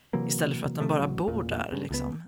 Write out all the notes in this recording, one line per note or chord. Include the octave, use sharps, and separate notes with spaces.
C3 E3 F#3 A#3
C3 F3 A3
A1 F#3
A1 E2 A#2
G2 C#3
C#2 B3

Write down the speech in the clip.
istället för att de bara bor där. Liksom.